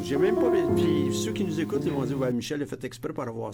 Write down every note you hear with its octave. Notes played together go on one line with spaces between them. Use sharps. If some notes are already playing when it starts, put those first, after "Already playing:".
Already playing: F2 C3 F3 F4
F#4
F4
E4
F4
G#2 F3 F4
F2 D3 F3